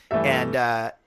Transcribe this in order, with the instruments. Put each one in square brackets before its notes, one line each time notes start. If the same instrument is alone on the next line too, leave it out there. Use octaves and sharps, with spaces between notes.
[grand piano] G2 E3 A3 E5